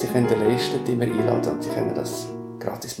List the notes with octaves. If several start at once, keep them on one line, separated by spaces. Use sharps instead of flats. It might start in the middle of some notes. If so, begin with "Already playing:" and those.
Already playing: D2 F3 C#4 F#4 G#4
G#3
D2 G#4 A#4
G#4 A#4
G3
F#4 G#4
D3
B3
A#2
A#3
F4
F#3 E4 F#4
A#2 D4 E4
A#2 D4
D#4
A#3 D4 E4
F3 E4 F#4
A#2
A#2 E4 F#4
A#3